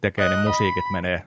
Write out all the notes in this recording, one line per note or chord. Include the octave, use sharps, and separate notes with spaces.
D#5 F#6
B5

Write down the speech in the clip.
tekemään, niin musiikit menee,